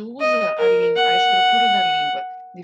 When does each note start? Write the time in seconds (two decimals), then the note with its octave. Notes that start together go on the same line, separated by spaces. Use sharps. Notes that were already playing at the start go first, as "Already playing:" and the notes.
0.21 D#5
0.59 A#4
0.96 F#5